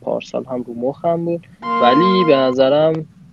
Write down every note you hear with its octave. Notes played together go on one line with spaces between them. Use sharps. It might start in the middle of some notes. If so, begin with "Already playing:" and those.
A#3 F5 C6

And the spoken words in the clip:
پارسال هم رو مخم بود. ولی به نظرم